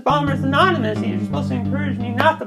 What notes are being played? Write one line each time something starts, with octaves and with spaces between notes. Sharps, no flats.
D#3
G2 D3
G#2
G#2 G3
G2 D3
G2 D3
G#2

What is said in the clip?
Bombers Anonymous. You're supposed to encourage me not to